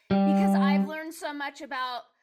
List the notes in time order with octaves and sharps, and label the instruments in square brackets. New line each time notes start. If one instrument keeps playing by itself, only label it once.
[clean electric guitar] G3